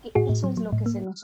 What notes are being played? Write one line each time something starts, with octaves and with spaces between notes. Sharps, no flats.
A2 F#4 G#4
A2
F#3
F#3
A2
A#3